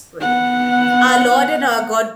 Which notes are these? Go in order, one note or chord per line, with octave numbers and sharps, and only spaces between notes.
B3 F#5